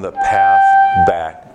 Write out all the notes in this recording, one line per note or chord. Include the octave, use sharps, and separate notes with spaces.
G5